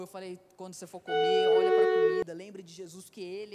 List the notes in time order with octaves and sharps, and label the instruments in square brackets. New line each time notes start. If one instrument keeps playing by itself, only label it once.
[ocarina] A4 [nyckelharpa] F#5
[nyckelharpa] F#4